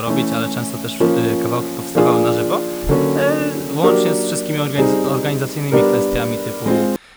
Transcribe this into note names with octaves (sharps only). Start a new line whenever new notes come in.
E3 A3 C#4
F3 A#3 C#4 F4
F3 A#3 D4 F4 G#4
D3 F#3 A#3 C#4
F#3 A#3 D4 G4 A#4
G3 C4 D#4 G#4
G3 B3 D4 G4 A#4
G#3 C4 F4